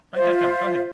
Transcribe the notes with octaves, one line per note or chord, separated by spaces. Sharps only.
F4 C5 E5